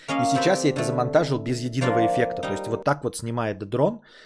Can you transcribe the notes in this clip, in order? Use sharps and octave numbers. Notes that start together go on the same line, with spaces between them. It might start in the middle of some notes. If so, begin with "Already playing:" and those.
A#3 C#4 D#5 F5
C4 G4 A4 B4 D5
D3 A3
F3 A#3 D4 F4
G3 D#4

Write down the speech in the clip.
И сейчас я это замонтажил без единого эффекта. То есть вот так вот снимает дрон